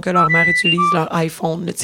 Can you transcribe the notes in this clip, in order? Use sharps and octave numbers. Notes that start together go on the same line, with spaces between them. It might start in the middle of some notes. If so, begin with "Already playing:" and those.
E6
B6
F7
D6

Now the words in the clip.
que leur mère utilise leur iPhone.